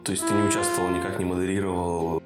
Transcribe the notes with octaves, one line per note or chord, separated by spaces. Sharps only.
E4
F4